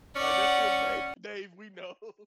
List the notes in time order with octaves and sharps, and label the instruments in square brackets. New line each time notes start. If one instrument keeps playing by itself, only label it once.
[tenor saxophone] C#4 [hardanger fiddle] D5 F#5